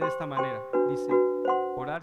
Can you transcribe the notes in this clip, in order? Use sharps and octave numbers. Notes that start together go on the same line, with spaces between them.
G4 C5 G5 C6
G4 C5 G5 C6
D4 F#4 B4
D4 F#4 B4
C5 F#5 C6